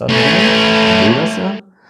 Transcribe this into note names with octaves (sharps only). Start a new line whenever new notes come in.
A3 C#4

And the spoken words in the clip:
das Ding. Bilderste.